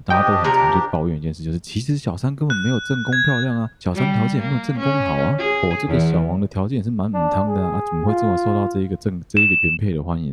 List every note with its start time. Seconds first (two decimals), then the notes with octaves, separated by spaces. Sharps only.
0.10 F3 D4 G4 D#5 G5
0.44 C3 A#4 A#5
2.50 F#6
3.13 G#6
3.94 G3
4.39 A#3
4.78 C#4
5.38 G#4
5.87 E2
7.14 D4
7.48 G#4
8.07 F4
9.37 E7